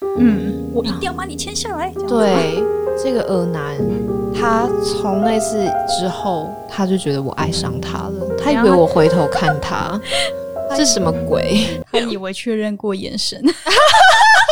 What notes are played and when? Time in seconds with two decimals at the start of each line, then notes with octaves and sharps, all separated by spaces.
0.02 G4
0.15 E2 C#3 G3 A#3 G#4
1.96 G4
2.19 A#4
2.26 G#4
2.56 G#4
2.87 C5
3.33 A#4
3.77 C2 A#2 G3 A#3 G#4
4.08 G4
4.38 G#4
4.61 G4
4.68 G#4
5.13 E5
5.22 F5
5.30 E5
5.58 F5
5.66 G5
5.75 F5
5.89 F5
6.19 G#5
7.39 F2 E3 G3
8.21 C5
8.30 A#4
8.76 C#5
8.86 C5
8.96 A#4
9.06 C5
10.11 C#5
10.56 E5
10.65 C#5
10.74 E5
11.02 E2 E3 A#3 C#5
11.32 C5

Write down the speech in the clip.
嗯，我一定要把你签下来。对，这个耳男，他从那次之后，他就觉得我爱上他了，他以为我回头看他他 以是什么鬼他以为确认过眼神？